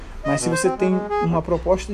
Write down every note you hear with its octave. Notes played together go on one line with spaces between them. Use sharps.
D#5
B2
C5
C4
G#3
G#3
G#4
E2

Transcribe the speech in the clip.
mas se você tem uma proposta